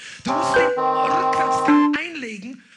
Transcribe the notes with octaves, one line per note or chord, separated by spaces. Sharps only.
C3 C4 C#4
B4 G6
D#3 C4
D4 A5 C6